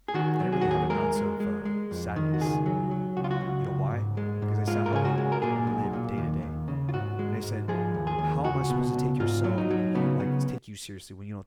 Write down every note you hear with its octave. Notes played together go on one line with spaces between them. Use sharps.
G#4
D#3 F#4
F#3
G#4
D#2 F#4
G#4
G#3 A#4
G#3
G#3
G#3
F2
D#3
F#4
C#2 G#4
F#3
F#3
C#2 F#4
F4
F#4
C#2
C#2
G#2
G#3
G#2
G#3 F4
A#4
C#3 G#4
F#4
G#3
A#4
A#2 G#4
B1
A#2
D#2
D#2
C#3
F4
G#2 F#4
G#3
G#2
F3 G#4
D#2
G#4
D#2
C#2 F#4
B2
C#2
G#2 F4
F#3
D#4
F#3
C#3 B3
C#3